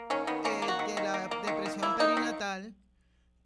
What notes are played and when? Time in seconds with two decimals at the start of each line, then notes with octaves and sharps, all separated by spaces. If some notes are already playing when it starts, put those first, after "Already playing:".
Already playing: A#3
0.10 D#3 C#4
0.27 D#3 B3
0.45 A#3 C#4
0.62 A#3
0.68 F#4
0.79 D#3
0.97 D#3
1.14 A#3
1.31 A#3
1.47 D#3
1.66 D#3
1.82 A#3 E4
1.99 A#3 D#4
2.17 D#3